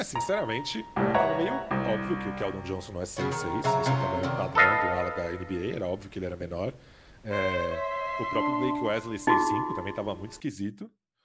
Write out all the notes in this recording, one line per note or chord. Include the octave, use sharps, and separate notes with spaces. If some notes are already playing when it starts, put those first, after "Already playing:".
A#5
C2 A2 G3
B4 C#5 E5 F#5 A#5 C#6
C2
C#3 F#3 B3 C#4
D#3
C#3 F#3 E5 A#5
C3 F#3 C#4 F4
D3 D#3
A4 B4 D#5 F5
C5 C#5
E5 C6
D4
D#4 F4 F#4 G#4